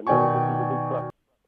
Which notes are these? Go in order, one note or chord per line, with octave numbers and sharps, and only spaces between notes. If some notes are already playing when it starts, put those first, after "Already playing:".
B2 D#3 D5 G5 G#5 C#6